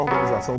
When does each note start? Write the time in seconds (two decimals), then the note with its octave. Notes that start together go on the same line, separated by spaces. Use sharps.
0.07 B3
0.11 F#3
0.15 C#4